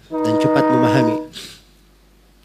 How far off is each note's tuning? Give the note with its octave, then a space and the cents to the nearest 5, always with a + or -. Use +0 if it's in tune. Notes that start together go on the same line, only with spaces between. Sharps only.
D#4 +0 B4 -30